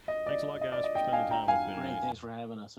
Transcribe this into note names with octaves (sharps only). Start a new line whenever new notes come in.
D#5
D5
D#5
D5
D#5
D#5 G5
F5 G#5
G5 A#5
F5 G#5